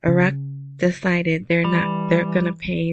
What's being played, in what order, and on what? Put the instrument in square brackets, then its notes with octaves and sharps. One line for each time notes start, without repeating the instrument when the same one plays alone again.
[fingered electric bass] C#3
[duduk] E3 [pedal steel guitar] G3